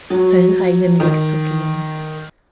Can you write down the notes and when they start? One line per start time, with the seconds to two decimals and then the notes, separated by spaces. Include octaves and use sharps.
0.10 F#3
1.00 D#3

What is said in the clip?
seinen eigenen Weg zu gehen.